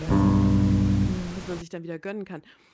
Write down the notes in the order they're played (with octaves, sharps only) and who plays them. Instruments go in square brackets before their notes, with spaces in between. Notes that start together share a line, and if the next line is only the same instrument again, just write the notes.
[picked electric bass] B1 G2